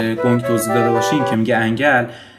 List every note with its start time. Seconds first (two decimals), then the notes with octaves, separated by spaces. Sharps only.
0.17 B4 E5
0.42 C#5 E5
0.68 G4 D5
0.94 B4 D5
1.19 G4 C#5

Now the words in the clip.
گنگ توضیح داده باشین که میگه انگل